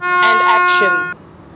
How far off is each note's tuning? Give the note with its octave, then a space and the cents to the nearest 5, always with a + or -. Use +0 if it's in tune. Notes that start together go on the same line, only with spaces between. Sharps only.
F4 +45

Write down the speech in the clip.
and action